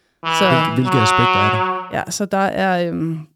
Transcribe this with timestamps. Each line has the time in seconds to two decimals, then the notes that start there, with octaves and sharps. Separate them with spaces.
0.24 E3
0.85 F#3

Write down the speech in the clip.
Så, hvilke, hvilke aspekter er der? Ja, så der er øh,